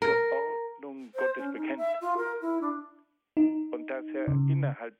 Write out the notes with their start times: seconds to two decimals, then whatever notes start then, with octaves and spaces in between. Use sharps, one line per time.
0.02 A#4
1.15 C5
1.38 C#4
1.57 D#4
1.77 E5
2.01 F4
2.17 A#4
2.41 E4
2.61 D4
3.37 D#4
4.28 C#3